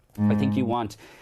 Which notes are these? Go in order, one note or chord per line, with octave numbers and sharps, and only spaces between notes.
G#2